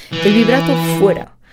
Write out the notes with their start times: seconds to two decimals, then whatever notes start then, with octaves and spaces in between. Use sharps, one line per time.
0.12 E3